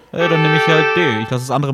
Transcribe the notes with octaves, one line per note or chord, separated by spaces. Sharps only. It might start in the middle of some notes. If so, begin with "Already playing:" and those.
G4 A4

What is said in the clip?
äh, dann nehme ich halt D, ich lasse es andere